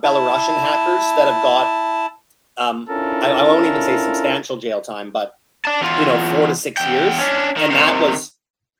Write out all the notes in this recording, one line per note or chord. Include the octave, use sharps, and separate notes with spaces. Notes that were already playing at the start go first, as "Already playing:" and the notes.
E4 A5
C#4 D4 E4 F4 A4 A#4
D5 A5
E2 F4
E2 G5
C#4 D4
D#3
C3 D#3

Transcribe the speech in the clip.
Belarusian hackers that have got, um, I, I won't even say substantial jail time, but you know, four to six years, and that was